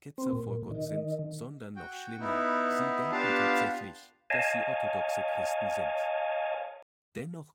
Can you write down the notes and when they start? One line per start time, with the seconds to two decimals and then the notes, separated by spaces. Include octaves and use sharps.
0.18 C4
0.33 A#2
0.71 D#3
1.76 F#4 G5
2.20 B3 D#4 E4
3.11 B3 D4 F4 G4 F5 A5
4.30 C#5 D#5 F5 G#5 A5